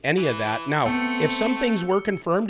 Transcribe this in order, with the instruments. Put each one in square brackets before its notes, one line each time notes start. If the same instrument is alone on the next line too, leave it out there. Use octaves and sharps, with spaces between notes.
[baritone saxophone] E3
[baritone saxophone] A3 [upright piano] B3 [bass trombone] C4 [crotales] E6 C#7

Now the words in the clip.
any of that. Now, if some things were confirmed